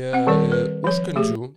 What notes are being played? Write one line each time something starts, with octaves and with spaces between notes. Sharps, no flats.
C4 F#5
D#3 G3 A#4 D5
B4
F3 C#5
A3 G4 G#4